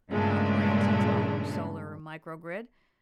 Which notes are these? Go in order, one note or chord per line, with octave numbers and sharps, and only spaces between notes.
G2 A#2 C#3 G#3 A3 D4